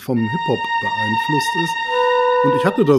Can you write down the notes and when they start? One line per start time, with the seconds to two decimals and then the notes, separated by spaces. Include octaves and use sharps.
0.19 A#5
1.86 B4